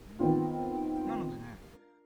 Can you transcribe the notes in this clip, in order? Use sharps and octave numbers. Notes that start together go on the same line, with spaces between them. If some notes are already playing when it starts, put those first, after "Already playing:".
D#3 B3 C4 F4